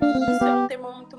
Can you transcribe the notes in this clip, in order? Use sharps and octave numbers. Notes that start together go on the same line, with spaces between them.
D4 F5
C4
F5
B3
B3 G4